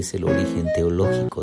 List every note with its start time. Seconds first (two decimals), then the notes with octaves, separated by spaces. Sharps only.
0.27 E3 A3 C4 C#5
0.65 D#5
1.02 B1 B2 F#3 C#5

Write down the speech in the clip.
es el origen teológico